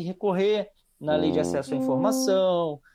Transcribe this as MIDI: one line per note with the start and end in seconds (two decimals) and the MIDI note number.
1.09 1.54 41
1.69 2.36 60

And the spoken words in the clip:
recorrer na lei de acesso à informação,